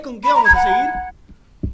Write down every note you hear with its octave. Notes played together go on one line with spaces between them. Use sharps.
B5
A#5
G#6
F#5